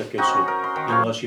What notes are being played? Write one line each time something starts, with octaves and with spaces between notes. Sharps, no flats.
C4 D#4 F#4 D#5
C#4
A#4
C6
D#3
G#4 C5 C#5 F5